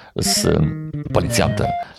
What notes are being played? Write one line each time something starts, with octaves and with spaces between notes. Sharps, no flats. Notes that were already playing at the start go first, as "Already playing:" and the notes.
G3 F5
G#3 D#5
D5
F3
D#3
D3
D3
C3
A#2 D5
G#2 D#5
F5